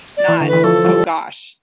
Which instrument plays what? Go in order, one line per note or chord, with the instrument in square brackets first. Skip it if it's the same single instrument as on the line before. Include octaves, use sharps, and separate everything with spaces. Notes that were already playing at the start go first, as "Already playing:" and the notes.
[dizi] D5
[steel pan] E3
D3
[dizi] B4
[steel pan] E3
[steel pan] F3 [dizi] A4
[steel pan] F3
G3